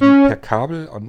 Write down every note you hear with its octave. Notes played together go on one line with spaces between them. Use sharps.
C#4